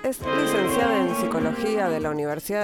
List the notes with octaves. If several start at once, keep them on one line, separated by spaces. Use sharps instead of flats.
D3 G#3 C4 E4 C5 D#5
C4 C5 C#5 G5
A3 A#3 C#4 E4
A#3 C4 G4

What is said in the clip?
es licenciada en Psicología de la Universidad